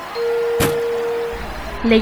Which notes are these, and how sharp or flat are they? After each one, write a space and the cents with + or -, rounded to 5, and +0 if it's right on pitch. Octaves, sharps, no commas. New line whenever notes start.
A#4 +10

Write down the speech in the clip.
Le